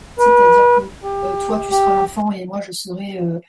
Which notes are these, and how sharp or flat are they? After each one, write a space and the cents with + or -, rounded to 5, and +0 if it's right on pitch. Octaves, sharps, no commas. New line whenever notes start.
B4 -35
G4 +20
G4 +0